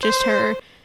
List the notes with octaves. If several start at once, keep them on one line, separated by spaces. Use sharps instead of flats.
C5